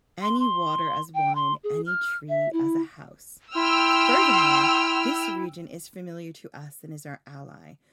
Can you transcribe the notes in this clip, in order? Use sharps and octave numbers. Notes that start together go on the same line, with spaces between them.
C6
C6
G5
C6
G#4
F6
E5
E4
E4 G5 C6 E6 F6